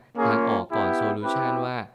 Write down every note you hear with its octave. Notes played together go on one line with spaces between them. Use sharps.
A#3 C#4 F4 G#4
B3 E4 G4
C4 E4 G4 B4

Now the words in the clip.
ทางออกก่อนโซลูชันว่า